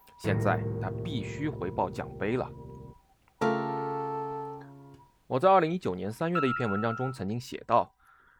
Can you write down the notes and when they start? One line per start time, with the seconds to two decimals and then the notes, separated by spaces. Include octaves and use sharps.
0.24 D#1 C2 A2 A#6 C#7 D#7
3.41 C#3 A3 F4 G4 A4 A#4 F5
6.35 E6 F6